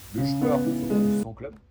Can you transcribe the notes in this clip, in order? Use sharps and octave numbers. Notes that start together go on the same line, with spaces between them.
C#3
B3
E3
G#3